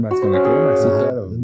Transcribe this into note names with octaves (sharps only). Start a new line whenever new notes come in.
F#4
C5
C#4
G#4